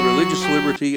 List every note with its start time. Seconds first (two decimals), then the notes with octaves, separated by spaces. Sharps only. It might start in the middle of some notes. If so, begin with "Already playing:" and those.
Already playing: F#3 F#4
0.41 G4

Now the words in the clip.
religious liberty,